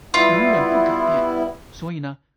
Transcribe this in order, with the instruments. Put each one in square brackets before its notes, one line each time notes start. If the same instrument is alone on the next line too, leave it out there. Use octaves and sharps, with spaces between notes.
[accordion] G3 B3 E4 [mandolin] F4